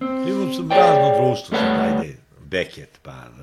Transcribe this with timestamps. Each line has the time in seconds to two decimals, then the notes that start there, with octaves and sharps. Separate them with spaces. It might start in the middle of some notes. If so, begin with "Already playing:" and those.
0.01 C4
0.71 G4 G#4 A#4 C#5 D5 G5
1.52 G3 A3 A4 B4 C#5 F#5